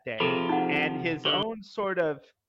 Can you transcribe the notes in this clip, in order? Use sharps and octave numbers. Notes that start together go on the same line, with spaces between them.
C3 F3 G#4 A4 B5
D#4 F#5
D3 G4